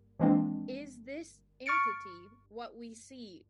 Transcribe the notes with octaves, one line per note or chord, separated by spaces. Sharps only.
E3 F3 G#3 A#3 C4 D4
C#6 F6 A6 C#7 D7